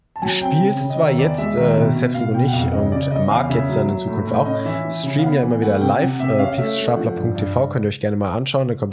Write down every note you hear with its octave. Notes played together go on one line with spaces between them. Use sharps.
A5
F#3 G#5
C4 G5
C#3
C#3
D#5
D#3 E5
E2 D5
G#3 E5
D#3
B2
B2
B2 F5
B2 G5
F#5
F2 F5
C#3 D#5
C#3 D5
C#3 D#5
E2 F5
C#3 E5
F#3
F#3
A2
A2
C#4 D#5
E3 E5
E3
C#3
F5
B3 F#5
E3
A3 F#5
C3 G5
C3 F#5
C3 E5
C#4 F5
A3 E5
A3
F3 F#5
G2
G2
G2